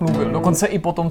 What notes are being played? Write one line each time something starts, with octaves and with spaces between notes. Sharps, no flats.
A2 C#3 E3